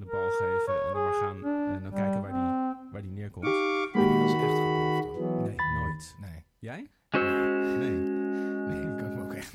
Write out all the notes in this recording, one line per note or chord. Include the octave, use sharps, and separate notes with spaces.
A#4
C#5
G#4
D4
G3
C4
D#4 G4 F5 C#6 D6
D#3 G#3 A#3 F#4 G4 B5
G#4
E3 F#3 B3
D#2 B5 A6
G#3 C#4 F#4 C5 E6